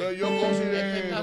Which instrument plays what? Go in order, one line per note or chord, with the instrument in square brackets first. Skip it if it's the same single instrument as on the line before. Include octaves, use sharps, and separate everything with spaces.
[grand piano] G3 [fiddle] A4
[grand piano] G3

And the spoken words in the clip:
entonces yo considero. Este está